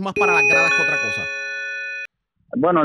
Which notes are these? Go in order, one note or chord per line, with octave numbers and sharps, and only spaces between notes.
G#4 D#7
D#7
C#5 A6
F#6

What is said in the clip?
más para las gradas que otra cosa? Bueno,